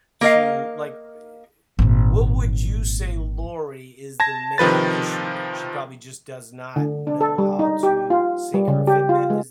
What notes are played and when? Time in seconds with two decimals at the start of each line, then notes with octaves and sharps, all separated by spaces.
0.21 A#3 A#4 D#5 F5
1.79 G#1 A#2
4.20 A5 G#6 A#6
4.58 C3 D#3 F3 B4 A6
6.76 D3
7.07 D4
7.21 A4
7.38 G3
7.59 D#4
7.83 G4
8.10 F4
8.54 G3
8.68 C#3
8.87 G4
9.09 F4
9.30 G#3